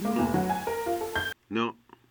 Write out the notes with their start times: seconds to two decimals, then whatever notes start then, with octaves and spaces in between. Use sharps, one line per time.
0.05 A#3
0.19 F1
0.34 F#3
0.50 G#5
0.67 A#4
0.86 F4
1.01 A4
1.16 G6